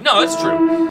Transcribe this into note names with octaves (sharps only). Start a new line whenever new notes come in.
E4